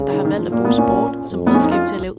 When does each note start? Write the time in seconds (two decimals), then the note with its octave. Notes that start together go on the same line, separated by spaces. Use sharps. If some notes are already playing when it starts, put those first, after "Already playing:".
Already playing: C#3
0.12 D#3
0.25 D#3
0.38 F3
0.52 A#2 A#3
0.65 B3
0.78 C#4
1.31 F2
1.47 B3
1.54 C#4
1.63 D#4
1.71 F4